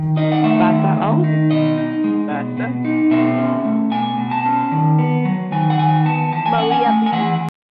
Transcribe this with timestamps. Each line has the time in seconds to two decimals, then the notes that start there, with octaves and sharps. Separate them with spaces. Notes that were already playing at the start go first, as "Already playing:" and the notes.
Already playing: D#3
0.17 D#4 D#5
0.32 F#5
0.44 A3 E5
0.71 D#3
0.97 D#3
1.24 D#4
1.51 B2 D#5
1.78 D#4
2.04 G#3
2.31 B2
2.58 B2
2.85 D#4
3.11 B2 E5
3.38 C#4
3.65 A3
3.91 B2 G#5
4.18 B2
4.31 A5
4.45 C#4
4.72 D#3
4.99 B3
5.25 F#3
5.52 D#3 G#5
5.70 F#5
5.79 D#3 G#5
6.05 B3 A5
6.32 E3 A5
6.46 G#5
6.58 C#4 F#5
6.72 G#5
6.86 A3
7.06 G#5
7.12 E3 F#5